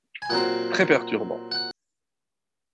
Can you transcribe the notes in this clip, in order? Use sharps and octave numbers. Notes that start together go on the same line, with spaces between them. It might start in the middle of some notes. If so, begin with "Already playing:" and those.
G#5
A#2 F#3 C4 F#5
F#5